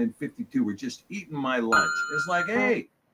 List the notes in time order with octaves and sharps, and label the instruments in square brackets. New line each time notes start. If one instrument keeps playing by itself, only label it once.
[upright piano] D#6 F#6 [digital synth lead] F6
[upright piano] G#3